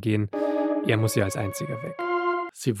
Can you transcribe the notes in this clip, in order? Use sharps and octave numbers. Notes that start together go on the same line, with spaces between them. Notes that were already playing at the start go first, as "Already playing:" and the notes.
D4 D#4 G#4
C#5
F4 F5 C6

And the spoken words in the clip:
gehen. Er muss ja als einziger weg. Sie